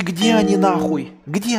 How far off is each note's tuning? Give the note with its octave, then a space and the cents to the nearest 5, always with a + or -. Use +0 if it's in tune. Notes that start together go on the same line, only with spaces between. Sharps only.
F#3 +0 D#4 -10 A#4 +0